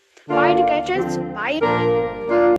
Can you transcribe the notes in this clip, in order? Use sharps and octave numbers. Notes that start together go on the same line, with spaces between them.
D3 A#3 F4 D5 F5
D3 F3 C4
A#2 F3 D4 A#4
A#3 D4 F4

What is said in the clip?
Beide Gadgets, beide. Geht jetzt immer so weiter.